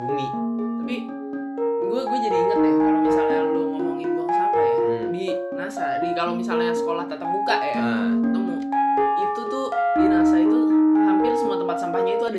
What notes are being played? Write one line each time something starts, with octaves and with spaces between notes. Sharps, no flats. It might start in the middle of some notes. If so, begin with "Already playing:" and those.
Already playing: G#5
G#4
A#3
G#4
C#4
C#4
C#4
A#4
F4
G#5
A#4
D#4
G#5
A#4
C#4
C#4
F4
F4
G#5
A#4
F4
F4
C#5
C#4
F5
F4
A#3
A#4
C#4
C#4
G#5
G#4
A#3
A#3
C#4
C#4
G#5
G#4
G#4
G#4
F5
D#4
D#4
G#4
D#4
G#5
A#4
C#4
F5
A#4